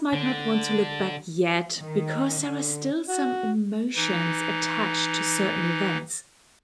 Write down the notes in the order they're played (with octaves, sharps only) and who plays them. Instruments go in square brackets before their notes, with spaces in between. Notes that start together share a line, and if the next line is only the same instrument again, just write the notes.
[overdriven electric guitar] D3
[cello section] D#3
D3
[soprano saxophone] F#4
[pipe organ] E3 D#4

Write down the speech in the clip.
might not want to look back yet because there are still some emotions attached to certain events.